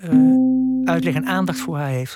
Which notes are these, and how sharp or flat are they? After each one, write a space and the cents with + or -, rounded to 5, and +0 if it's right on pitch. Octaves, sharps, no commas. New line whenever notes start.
C4 -20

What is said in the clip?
uitleg en aandacht voor haar heeft.